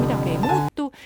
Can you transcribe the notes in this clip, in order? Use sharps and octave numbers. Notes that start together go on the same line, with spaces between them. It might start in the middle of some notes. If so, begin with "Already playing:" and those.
Already playing: F1 F2 D3 G3
A5
D3 G#5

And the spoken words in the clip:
midagi ei muutu,